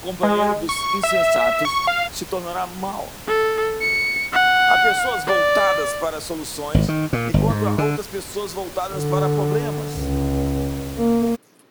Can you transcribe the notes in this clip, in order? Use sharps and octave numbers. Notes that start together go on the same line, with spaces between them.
G#3
C#6
E5
C#6
F5
A4
C#7
F#5
D5
G#1
D#3
A#2
G1
G#2
D3
D3
C#2
A#3